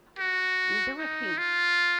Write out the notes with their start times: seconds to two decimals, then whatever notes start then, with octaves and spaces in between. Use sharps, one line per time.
0.19 F#4
0.99 D#4
1.38 F4